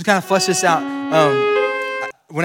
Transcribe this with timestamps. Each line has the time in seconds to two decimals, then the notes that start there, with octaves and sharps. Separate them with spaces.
0.25 F#4
0.68 C#4
1.12 G#4
1.55 C5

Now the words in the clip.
to kind of flesh this out, um, when